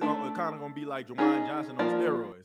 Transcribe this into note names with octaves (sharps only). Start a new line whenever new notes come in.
A3 D4 A4
C#4 D#4 G#4 A4 D5
F3 A#3 F4 D5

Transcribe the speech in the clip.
uh, kind of gonna be like Juwan Johnson on steroids.